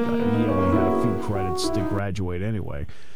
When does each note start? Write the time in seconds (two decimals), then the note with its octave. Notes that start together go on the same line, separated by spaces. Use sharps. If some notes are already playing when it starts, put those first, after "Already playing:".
Already playing: A#3
0.20 B3
0.34 D#4
0.48 C#4
0.58 A#3
0.63 B3
0.72 E4
0.78 F#4
0.92 G#4
1.35 F#4
1.64 E4
1.79 D#4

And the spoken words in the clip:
he only had a few credits to graduate anyway,